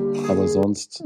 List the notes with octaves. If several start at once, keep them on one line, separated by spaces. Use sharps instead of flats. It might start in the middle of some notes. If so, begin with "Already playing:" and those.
Already playing: D3 G3 A#3 G4
G#4